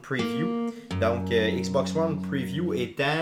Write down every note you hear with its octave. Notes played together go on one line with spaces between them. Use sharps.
A#3
F#2